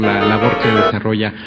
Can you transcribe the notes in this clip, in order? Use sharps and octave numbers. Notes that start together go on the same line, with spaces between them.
D3 D#3 F4
G3 G#3 D#4 F4 A4
F3 A#3 C#4 A4
A3 B3 C#4 G#4 A4
D#2 A#2 D#3 B4 E5